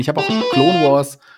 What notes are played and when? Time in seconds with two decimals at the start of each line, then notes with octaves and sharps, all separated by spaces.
0.18 G4
0.30 A3
0.41 B4
0.53 F4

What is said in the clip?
Ich habe auch Clone Wars